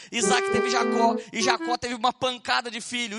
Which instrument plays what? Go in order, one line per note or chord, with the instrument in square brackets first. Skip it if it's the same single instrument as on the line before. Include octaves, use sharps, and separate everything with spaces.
[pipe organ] F#3 G#3 [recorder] G4
[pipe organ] G#3 A#3
A3 B3
[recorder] F#4
E4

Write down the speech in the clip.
Isaac teve Jacó, e Jacó teve uma pancada de filho.